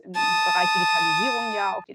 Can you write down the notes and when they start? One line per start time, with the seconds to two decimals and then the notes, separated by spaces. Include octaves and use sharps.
0.15 A5 D#6